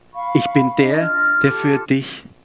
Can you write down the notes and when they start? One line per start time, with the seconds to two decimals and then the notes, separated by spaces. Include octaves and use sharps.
0.14 F5 B5 C#6
0.77 D4 D#5
1.01 F4 F6
1.44 F4 G4 A4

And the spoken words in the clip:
Ich bin der, der für dich